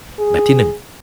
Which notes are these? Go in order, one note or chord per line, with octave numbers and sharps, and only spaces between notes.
G#4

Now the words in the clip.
แบบที่หนึ่ง